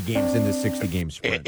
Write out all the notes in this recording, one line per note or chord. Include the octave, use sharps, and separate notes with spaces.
C4 D4